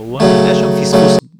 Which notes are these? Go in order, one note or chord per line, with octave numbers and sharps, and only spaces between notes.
C#3 F#3 A3
C#3 F#3 A3